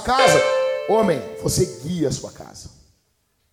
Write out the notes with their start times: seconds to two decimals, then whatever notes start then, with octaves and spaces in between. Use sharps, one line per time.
0.18 A4 C5 D5 G6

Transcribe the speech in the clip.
casa, homem, você guia a sua casa.